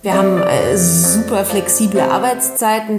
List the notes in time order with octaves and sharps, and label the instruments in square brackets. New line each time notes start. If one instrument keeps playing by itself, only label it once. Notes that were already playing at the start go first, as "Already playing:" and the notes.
[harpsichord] C3 [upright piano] D5
[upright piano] D5
[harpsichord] F2
F2
F3
[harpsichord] C3 [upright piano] C5